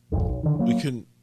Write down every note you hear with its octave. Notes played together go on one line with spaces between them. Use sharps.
D#1 G#1 F2
B1
D3 D#3
F#3 A#3